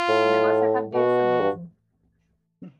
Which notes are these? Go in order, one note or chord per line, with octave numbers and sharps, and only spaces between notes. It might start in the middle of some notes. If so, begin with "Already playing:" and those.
Already playing: F4
A2
B2 F#4
G2